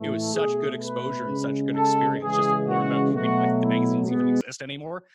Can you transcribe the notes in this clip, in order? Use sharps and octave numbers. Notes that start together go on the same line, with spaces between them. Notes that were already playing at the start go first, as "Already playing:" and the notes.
Already playing: A2 E3 A3
B2 A3 G#4
B4
C#3 G#3
A4
C#3 E3 G#3 G#4
F#4
B2 F#3 A3 F#4
E4
B2 G#3 B3